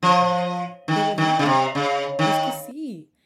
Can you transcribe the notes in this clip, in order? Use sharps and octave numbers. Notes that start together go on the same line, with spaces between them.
F3
D#3
D#3
C#3
C3
C#3
D#3